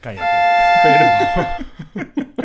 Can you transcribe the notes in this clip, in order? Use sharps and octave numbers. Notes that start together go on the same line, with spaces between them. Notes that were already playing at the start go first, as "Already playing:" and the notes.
F5 A5